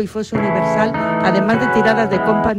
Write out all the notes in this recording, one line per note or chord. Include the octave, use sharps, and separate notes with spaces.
C#3 E3 A3 C#4 E4
E3 A3 D#4
C#3 F#3 C#4 F#4 B4
E3 G#3 B3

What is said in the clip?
y Foso Universal, además de tiradas de Compan